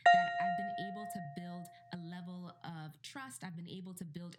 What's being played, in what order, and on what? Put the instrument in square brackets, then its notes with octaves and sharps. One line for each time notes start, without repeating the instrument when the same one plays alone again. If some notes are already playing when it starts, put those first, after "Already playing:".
[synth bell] F5 A#6